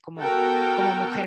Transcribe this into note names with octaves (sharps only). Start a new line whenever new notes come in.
B3 F#4 A4 A#4 G5